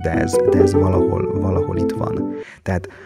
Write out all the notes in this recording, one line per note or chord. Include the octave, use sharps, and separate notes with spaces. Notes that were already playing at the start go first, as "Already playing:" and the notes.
Already playing: F#5
B3 E4
F#3 B4
G4
B3 D4
G4
D3 A4
F#3 C4 E4
F#3
A3 D4
D3 A4
A3 C4 E4
A2
G3 B3 D4